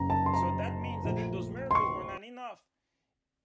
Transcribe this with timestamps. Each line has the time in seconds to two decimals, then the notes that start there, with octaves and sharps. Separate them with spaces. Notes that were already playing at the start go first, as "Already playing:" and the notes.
Already playing: F#1 F#2 C#3 A#5
0.10 A5
0.26 C6
0.34 A#5
1.04 A#1 A#2 A3
1.71 C6
1.75 C#6